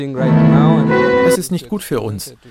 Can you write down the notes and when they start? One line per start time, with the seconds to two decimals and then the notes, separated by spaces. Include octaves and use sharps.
0.20 D#3 E3 A3 B3 E4
0.87 C4 F#4 B4